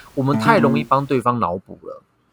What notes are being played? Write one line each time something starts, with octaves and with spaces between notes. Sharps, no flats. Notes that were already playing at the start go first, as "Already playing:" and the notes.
A2
D3
A#2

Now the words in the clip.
我们太容易帮对方脑补了。